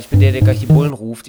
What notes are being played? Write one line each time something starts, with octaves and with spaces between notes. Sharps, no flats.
G2
G#2
D#3